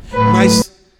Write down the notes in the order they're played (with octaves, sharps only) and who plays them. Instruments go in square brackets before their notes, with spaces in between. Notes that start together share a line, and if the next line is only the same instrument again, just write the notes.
[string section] A2 F#3 B4